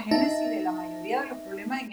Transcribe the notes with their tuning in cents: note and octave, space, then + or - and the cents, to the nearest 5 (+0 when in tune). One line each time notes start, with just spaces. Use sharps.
D#4 +0 E5 +0 A5 -5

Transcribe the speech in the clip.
génesis de la mayoría de los problemas en